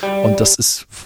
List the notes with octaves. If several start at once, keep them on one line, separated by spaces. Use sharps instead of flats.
G3